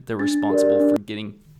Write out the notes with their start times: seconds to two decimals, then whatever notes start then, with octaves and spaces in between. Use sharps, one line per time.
0.19 D4 A6
0.50 G4 A#4 D5
0.79 D4